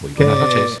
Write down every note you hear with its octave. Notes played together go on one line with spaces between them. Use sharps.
D5